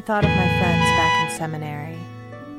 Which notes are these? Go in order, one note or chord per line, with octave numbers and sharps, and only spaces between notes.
E2 D3 B4 G#5
B5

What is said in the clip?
thought of my friends back in seminary,